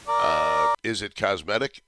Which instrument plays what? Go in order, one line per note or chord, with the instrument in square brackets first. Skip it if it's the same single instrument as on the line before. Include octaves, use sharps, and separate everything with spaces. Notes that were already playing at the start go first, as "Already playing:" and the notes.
[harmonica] A#4 D5